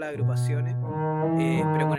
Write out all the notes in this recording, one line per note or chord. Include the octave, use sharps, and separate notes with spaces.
B2
D#3
E3
D#3